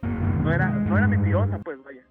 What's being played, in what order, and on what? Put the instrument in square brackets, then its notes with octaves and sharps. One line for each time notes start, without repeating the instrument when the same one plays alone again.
[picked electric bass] F#2 A#3
B2 D#3 E3 G#3
G#3
G2 G#3